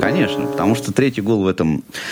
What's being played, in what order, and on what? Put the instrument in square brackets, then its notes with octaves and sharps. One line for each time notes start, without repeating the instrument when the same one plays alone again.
[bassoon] C#3 [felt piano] C#4 D4